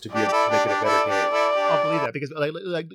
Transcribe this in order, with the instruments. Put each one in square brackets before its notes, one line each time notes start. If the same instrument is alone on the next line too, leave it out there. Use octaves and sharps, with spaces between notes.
[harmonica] D4 G4 [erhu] D5
[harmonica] G4
E4 A4
D4 G4
D4 G4
[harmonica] E4 A4 [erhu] D5
[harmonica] D4 G4
E4 A4
D4 G4
E4 A4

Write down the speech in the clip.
to be a, to make it a better game I'll believe that because, like, like